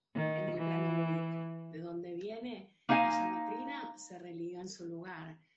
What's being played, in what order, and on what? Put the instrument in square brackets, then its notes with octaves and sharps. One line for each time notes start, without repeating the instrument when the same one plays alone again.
[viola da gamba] D#3
E3
[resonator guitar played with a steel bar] A#3 D#4 C5 F5 G5 G#5